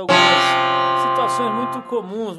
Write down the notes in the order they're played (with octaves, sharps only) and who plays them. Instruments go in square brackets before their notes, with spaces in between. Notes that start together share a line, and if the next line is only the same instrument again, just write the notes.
[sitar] C3 F3 C#4